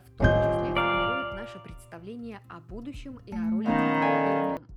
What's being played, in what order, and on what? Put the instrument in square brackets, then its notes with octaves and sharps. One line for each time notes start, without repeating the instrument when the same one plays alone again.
[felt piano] D#1 C4 G6 [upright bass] A2 F4 [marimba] C#5 D#5
[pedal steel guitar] D5 F5 [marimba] A#5
[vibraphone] A3
[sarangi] D#3 [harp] B3 C#4 D#4 [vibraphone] F5
[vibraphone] A4 D5 F5 [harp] G#5